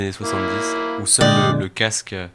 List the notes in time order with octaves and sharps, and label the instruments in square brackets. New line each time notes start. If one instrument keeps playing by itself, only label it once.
[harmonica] A#3 E4
[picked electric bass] A#2 D3 G#3 [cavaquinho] D5 [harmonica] D#5 G5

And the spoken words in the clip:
années 70, où seul le, casque,